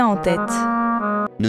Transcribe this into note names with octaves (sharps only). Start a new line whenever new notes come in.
D#3
F#3
G#3
A#3
G#3